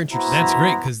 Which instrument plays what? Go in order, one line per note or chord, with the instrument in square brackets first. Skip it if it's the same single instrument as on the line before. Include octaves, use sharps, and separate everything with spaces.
[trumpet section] B3 E4 F#4 C5 A#5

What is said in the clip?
interested in. That's in. great because